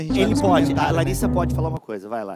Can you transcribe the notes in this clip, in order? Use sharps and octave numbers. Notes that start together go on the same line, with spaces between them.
A1 C4
G#2 C#4
A1 D4
C#4
C4
C3 C#4
F2
C3
F#1
D2 B3
C3
C3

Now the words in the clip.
A gente vai ele nos pode. A comentários, né? Larissa pode falar uma coisa, vai lá.